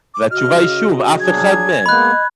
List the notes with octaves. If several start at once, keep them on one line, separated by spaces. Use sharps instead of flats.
D6
C#3 F#4 D#5 F6
F#3 D4 G#4 G#6
G#5
G#3 A#3 B3 D#5 B5 F#6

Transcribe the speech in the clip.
והתשובה היא שוב, אף אחד מהם.